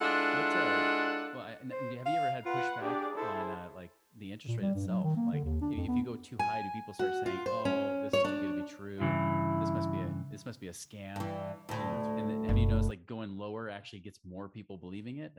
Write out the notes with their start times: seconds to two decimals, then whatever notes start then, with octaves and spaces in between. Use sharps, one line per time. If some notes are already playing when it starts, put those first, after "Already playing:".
0.01 G#3 D4 E4 F4 A4 F#5
1.71 C5
2.06 F5
2.45 F4 B4 F#5
2.81 D4 G4 G#4 D5
3.16 E4 G#4 A4 C5
4.48 A#2
4.62 G3
4.75 G2
4.88 F#3
5.04 D#3
5.16 A#3
5.32 D3
5.44 D#2
5.61 D4
5.77 F2
5.88 B3
6.39 G#5
6.99 F#4
7.26 F4
7.46 C5
7.65 C#4
8.13 C#5
8.24 D4
9.00 G2 C#3 E3 E4
11.16 G2 E3
11.69 D2 A2
12.49 F#1 B2